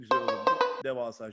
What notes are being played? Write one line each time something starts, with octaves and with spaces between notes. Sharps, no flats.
C5
C#5
C5
B4